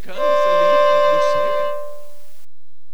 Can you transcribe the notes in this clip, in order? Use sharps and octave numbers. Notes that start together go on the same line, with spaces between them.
C5 D5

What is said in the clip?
cansa el hijo, yo sé.